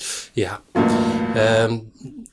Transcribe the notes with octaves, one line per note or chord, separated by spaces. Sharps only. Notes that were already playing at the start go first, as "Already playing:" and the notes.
A1 D2 G2 A#2 F#3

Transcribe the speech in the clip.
Ja. Ehm,